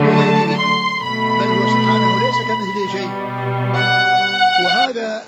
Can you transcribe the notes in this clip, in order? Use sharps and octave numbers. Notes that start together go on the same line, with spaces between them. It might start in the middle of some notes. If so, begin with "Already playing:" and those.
Already playing: D3 F#3 A3
A5
C6
B2 A3 B5
B2 G3
F#5